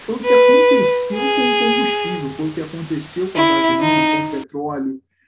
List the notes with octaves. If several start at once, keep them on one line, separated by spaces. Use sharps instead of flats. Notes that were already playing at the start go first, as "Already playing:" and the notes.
B4
G#4
E4
D#4